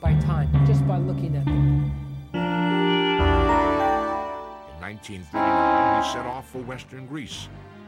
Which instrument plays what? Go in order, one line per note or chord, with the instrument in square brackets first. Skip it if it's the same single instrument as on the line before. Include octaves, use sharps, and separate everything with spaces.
[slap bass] D2 D#3 F3 G3
D2 C#3 G3 C4
C#2 D4
[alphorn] A#2 [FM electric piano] F3 [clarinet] D4 [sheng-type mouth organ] A#4
[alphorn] G4
[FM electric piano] A#1 E2 [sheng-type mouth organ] E4 F#4 D5
[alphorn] A3 [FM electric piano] A#5
[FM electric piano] G5
[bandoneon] C4 C#4 D#4 E4